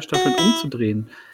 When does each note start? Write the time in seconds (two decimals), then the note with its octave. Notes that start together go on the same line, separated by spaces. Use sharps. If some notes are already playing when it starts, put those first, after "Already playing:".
0.14 F#4
0.38 E4